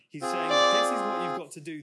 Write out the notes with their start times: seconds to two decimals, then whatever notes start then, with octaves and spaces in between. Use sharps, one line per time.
0.21 C4 F4 G#4
0.50 D5